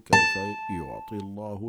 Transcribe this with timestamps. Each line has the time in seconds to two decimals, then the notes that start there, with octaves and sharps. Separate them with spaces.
0.13 A5